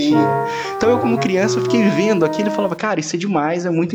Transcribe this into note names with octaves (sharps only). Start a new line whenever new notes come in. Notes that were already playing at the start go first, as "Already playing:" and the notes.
C#3 A#4
G4
G2
G#2
A#2
B2
C#3
B2
E4
D#4